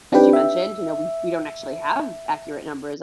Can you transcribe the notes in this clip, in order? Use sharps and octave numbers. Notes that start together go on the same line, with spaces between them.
C4 D4 D#4 G4 B4 G5
E5